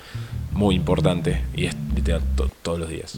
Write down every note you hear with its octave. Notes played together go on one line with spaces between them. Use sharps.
A#2
D#1
D2
D3
D#3
D#3
B1
D3
A3
C2
C2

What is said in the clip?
muy importante y es literal todos los días.